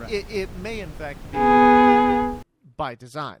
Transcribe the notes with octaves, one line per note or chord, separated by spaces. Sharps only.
B3 G#4